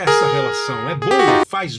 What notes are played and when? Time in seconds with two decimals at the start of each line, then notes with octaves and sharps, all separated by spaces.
0.07 G#4 A#4
1.02 G#4
1.11 G4
1.19 F#4
1.28 D#4 F4